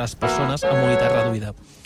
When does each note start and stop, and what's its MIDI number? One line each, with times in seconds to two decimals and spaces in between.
0.22 0.47 52
0.22 0.47 58
0.22 0.47 59
0.22 0.47 64
0.22 0.47 66
0.22 0.47 70
0.63 1.30 54
0.63 1.30 57
0.63 1.30 59
0.63 1.30 73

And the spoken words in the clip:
a les persones amb mobilitat reduïda.